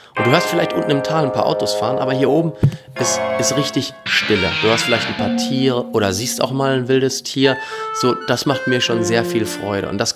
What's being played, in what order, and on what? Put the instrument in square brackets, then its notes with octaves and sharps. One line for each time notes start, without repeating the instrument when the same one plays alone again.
[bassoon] G#2 [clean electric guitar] D4 G4 C5
[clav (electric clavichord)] F#2 A#2 F4 [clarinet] A3 [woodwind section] C5 [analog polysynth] C#6 G#6
[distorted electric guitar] G3
C#2
A#4
D#3
E3
F5
C2
[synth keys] A#3 C5 F#5
[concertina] A5
A4
F#6
C5
[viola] F3
D4